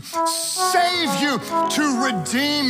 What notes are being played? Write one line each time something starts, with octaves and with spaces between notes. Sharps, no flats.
E4
F#4
C#4
E4
F#4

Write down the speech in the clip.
save you, to redeem